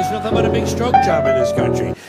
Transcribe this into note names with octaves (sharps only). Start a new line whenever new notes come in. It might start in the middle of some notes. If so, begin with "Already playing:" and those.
Already playing: F#1 F#5
F1 F2 C#3 F#3
G5
E5
E5
D5
E2 B2 F#3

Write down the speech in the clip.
It's nothing but a big stroke job in this country.